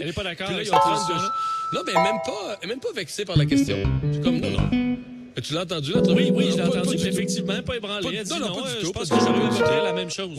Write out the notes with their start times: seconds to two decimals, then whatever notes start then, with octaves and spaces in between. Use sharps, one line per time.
0.73 C#5 F#5 A5 C6 E6
1.95 E5 G5 B5
3.36 D3
3.52 C#4
3.68 G2
3.84 C2
4.03 D3
4.26 B3
4.42 G2
4.58 G1
4.72 B3
5.95 E3 F#3 G3 B3 G#4 B4
9.11 A2 G#3 A#3 B3 F#4
9.60 A#4 D#5